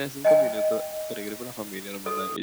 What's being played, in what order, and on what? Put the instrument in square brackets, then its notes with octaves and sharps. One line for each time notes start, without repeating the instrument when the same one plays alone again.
[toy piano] D#5 G5 G#5
A4